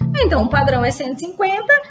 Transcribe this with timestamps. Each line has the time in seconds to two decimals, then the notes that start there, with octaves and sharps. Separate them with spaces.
0.01 C3 E3 A3
0.20 D#2
0.52 A1 G2 C3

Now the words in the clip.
Então, o padrão é 150,